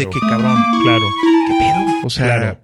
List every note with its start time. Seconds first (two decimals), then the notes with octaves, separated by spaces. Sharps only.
0.13 D6
0.21 A3 D#6
0.39 A3
0.47 D6
0.56 A#3
0.73 E4 C#6
1.18 B5
1.23 E4 A#5
1.34 A5
1.41 G#5
1.49 G5
1.74 G#5
1.87 G#5